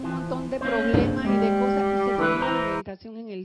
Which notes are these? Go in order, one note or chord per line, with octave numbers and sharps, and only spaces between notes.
E3 F3
A#3 C4 C#4 C5
G2 C#3 D4
G3 G#3
D3 E3 B4
E3 C5 A#5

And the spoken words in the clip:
un montón de problemas y de cosas y se te olvida la meditación en el